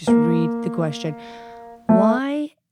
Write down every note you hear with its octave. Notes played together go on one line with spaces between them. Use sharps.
A#3
A3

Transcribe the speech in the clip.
Just read the question. Why